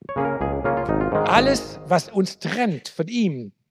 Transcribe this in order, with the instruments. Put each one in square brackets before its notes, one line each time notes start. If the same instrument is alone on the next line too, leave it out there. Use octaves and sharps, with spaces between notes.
[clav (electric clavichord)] C#5
C#3 A#3 C#4 G#4
A#4
C#2 G#4
C#3 A#3 C#4 F4
F4
G#1 D#4
F4
G#2 D#3 G#3
F5
G#1 D#5